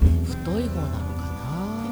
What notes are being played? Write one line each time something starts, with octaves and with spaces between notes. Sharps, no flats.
E2 C4